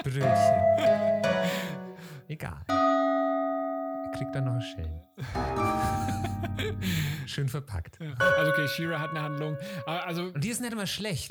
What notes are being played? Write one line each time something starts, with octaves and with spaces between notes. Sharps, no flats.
G#2 F3 E5
G#3
F#3 B4 D5
C#4 E5 F#5 D#6
C2 G#5
A2 D#4 G5 D6 E6
F1 G2 A#2
C#5 F#6